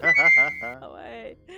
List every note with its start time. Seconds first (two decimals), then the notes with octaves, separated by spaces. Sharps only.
0.05 B6
0.15 C#7
0.24 C7